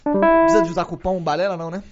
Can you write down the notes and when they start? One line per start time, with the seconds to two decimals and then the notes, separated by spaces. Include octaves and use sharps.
0.06 D4
0.14 G3
0.22 E4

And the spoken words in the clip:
Precisa de usar cupom Balela não, né?